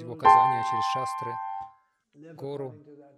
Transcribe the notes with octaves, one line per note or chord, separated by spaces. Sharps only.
G5 A5 C6